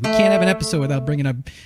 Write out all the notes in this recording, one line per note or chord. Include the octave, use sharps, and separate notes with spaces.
A3